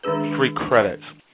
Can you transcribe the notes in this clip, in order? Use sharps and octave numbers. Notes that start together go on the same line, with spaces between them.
D#3 G#3 D4 G#4 B4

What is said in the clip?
free credits.